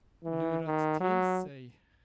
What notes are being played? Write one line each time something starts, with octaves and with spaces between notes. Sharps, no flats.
E3
D#3
F#3